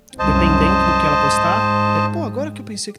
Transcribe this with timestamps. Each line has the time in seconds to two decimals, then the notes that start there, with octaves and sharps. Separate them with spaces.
0.19 C2 F#2 C5 D#5 A5
1.13 G#2